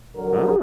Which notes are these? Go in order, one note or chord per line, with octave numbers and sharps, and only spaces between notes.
F2 D3 F#3 A#4